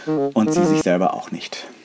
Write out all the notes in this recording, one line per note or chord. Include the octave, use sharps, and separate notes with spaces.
D#3
C#3
D#3
F3
D#3